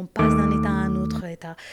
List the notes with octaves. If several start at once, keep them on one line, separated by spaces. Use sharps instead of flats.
D#2 D#3 A3 D6